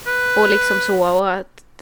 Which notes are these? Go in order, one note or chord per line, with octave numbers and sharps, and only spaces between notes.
B4